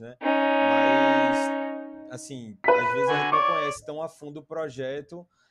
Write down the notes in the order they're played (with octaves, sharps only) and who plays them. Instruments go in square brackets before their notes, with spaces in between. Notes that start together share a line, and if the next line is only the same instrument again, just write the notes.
[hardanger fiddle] C#4 D#4
[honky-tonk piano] B4 B6
[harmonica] D3 F#4 G#5
[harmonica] C#5 D5 C#6 [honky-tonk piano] D6